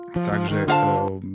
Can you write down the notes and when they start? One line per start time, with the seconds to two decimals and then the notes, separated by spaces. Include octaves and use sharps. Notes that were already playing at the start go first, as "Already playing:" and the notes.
Already playing: F4
0.16 F3
0.32 F3
0.51 D#3
0.67 D3 F4 C5 F5 A5